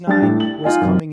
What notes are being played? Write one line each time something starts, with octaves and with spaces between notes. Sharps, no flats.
G3 D4 A6
A2
F#7
D#4 F4 D#5 G#5
F#2 C3